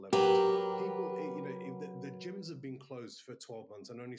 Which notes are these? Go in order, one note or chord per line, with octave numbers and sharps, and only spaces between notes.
F#3 G4 A#4 B4